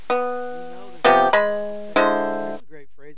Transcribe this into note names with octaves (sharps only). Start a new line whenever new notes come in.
B3
C3 F3 B3 G4
G#3 B5
D3 G#3 E4 C5